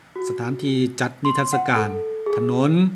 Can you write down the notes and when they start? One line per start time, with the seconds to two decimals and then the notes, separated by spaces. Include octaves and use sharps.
0.16 F#4
1.25 C6
1.53 F#5
1.76 A4
2.26 G#4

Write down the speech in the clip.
สถานที่จัดนิทรรศการถนน